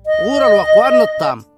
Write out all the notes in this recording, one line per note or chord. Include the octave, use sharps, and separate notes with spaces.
D#5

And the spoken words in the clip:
غور الوقوار نطام.